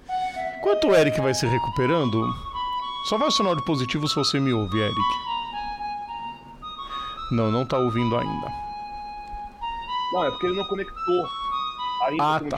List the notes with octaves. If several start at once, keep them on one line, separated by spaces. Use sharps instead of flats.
F#5
E5
D#5
D#5
G#5
A#5
B5
C#6
D#6
C#6
C#6
B5
C#6
E6
D#6
D#6
C#6
B5
B5
A#5
G#5
G#5
A#5
D#6
C#6
D#6
E6
E6
D#6
B5
G#5
A#5
B5
D#6
D#6
E6
C#6
D#6
B5